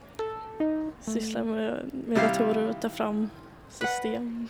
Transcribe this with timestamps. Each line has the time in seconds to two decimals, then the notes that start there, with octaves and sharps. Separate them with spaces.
0.19 A4
0.60 D#4
1.07 A3
2.15 C3 D#3 G3 E4 F5
3.81 B4 F#5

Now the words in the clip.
sysslar med, med datorer och tar fram system